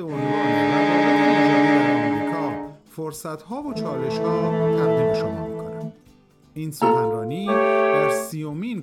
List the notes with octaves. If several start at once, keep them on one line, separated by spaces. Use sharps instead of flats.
D3 G#3 D#4
E3 A3
F4 A4 A#5
A3 G4 C#5